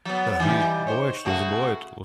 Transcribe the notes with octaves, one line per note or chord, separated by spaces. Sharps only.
F#3 B3
E3 G3 D#4
C5 C#5
C#3 A3 F#4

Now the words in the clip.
так. и бывает, что забывают о